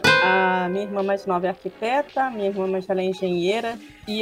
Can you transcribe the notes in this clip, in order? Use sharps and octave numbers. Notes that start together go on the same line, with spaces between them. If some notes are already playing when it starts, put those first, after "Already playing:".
B4 C5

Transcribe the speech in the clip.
a minha irmã mais nova é arquiteta, a minha irmã mais velha é engenheira e